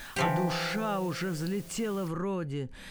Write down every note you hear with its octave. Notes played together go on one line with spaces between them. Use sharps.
E3 F3 G4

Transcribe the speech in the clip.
А душа уже взлетела вроде.